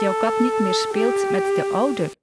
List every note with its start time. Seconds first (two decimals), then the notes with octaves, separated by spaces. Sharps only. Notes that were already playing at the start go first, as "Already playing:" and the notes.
Already playing: A4
0.94 G4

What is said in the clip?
jouw kat niet meer speelt met de oude